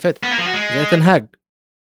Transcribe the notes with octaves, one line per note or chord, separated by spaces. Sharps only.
B3
A#3
F3
F#4
G#3